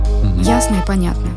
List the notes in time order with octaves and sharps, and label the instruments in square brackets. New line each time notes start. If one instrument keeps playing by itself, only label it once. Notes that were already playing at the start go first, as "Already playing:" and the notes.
[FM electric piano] E4 D#5 G#5 [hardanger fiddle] A4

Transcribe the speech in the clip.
угу. ясно и понятно.